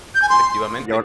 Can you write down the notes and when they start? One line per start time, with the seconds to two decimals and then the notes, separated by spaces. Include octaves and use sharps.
0.15 G6
0.22 G#5
0.29 C6